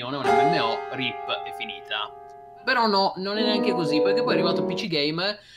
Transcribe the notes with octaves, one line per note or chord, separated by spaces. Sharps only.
G4 G#4 F5
A#3 B3 D#4
D3 B4
G2 F#3 G3 A#3 E4 C#5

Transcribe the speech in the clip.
non è un MMO, RIP, è finita. Però no, non è neanche così, perché poi è arrivato PC Gamer